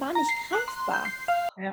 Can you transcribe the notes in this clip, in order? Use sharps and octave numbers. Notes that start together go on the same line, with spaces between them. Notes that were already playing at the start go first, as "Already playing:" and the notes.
A#5
C7
F#6
C6
G6
C7
F5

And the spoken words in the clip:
war nicht greifbar. Ja.